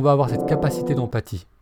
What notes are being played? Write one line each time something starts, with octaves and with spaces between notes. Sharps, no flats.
C2 F2 D3
F3 B3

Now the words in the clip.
va avoir cette capacité d'empathie.